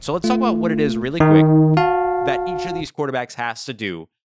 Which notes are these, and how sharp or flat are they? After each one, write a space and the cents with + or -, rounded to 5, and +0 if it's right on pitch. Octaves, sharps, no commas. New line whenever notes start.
A3 +10 F4 -15
D#3 +5 D#4 +30
F#4 -30 F5 +0 A5 +0